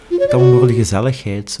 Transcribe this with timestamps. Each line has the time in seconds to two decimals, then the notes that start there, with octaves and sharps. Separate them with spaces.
0.11 F4
0.19 C#5
0.28 D5
0.37 F#4